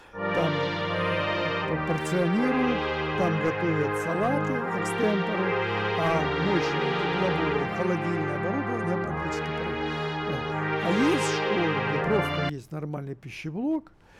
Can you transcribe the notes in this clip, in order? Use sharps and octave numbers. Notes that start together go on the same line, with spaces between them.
G2 F3 A#4 D5
C5 D#5
D#2 D#3 G4
G#4 C5
G#2 D#3
G#2 F3 G4 A#4
G#4 C5
G#4 C5
D#2 D3 F3 G4 A#4
G#4
G4
G#2 F3
D#2 D#3 G#4
G#4
G#4
G#2 D#3 G4 A#4
G#4 C5
F2 D3 F3 D5 F5